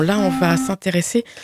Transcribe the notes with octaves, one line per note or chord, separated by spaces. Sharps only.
C4
C4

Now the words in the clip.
Là, on va s'intéresser